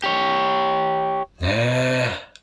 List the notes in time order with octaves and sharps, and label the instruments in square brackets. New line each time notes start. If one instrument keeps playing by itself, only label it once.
[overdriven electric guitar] G4 C#5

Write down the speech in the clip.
ねえ。